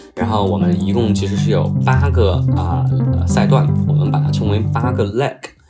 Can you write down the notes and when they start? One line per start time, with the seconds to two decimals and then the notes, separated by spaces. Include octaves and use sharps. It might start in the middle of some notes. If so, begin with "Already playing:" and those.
0.21 G2 A#3
0.41 G2
0.60 G2 F3
0.80 G2
0.99 G2 G3
1.18 G2
1.38 D3
1.56 G2
1.76 C3
1.95 F2
2.14 F2
2.34 C3
2.48 C4
2.52 F2 D4
2.71 C3
2.91 C3 C4
3.00 A#3
3.07 C4
3.11 F2
3.29 D3 G3
3.49 D3
3.68 G2 G3
3.87 D3
4.06 D3 C4
4.25 G2
4.46 G2 D4
4.65 D3
4.84 G2 C4